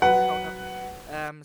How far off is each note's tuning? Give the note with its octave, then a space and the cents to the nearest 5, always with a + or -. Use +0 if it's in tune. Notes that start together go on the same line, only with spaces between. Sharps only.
F#3 +15 B4 +5 F#5 +15